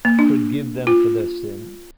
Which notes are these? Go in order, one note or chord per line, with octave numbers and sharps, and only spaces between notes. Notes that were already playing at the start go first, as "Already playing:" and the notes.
A#3
D4
F4